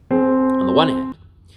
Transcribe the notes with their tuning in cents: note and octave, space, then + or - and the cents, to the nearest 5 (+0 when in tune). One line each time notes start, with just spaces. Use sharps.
C4 +0 G#4 +35